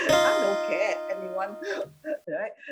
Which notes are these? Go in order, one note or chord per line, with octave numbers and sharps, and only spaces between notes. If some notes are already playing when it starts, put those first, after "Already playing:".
D#4 F4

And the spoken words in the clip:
I don't care, anyone, right?